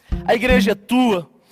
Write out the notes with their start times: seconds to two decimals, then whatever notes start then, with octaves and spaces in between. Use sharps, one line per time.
0.12 F3
0.50 G3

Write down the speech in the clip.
A igreja é tua,